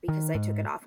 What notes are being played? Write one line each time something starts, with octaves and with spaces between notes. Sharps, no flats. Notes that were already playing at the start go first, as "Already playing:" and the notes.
D#3
G#2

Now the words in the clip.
because I took it off